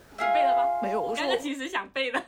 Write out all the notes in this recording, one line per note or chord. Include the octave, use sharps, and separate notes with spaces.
F4 G#4 E5